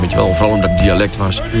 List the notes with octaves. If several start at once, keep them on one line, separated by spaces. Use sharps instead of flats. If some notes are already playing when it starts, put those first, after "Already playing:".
E5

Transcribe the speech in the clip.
Weet je wel, vooral omdat het dialect was.